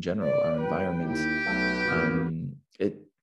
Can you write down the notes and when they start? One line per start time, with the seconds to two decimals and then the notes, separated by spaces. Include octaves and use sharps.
0.22 D5
0.58 F#1 B4 G5
1.02 D#2 E4 G4
1.46 B1 A3 F#4 B4
1.85 G#1 F2 A#3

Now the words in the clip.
general our environments um, it